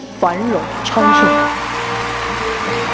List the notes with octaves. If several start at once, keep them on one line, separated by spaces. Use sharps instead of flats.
D4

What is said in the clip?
繁荣昌盛。